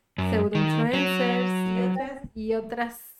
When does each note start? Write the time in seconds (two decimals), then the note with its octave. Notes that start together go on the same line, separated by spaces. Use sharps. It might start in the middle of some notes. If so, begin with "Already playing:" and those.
0.18 F#2
0.55 D#3
0.93 F#3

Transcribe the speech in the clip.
pseudo influencers Y otras y otras